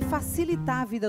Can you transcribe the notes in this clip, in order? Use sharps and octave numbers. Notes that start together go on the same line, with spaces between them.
E2 G2 D3 C4
D#3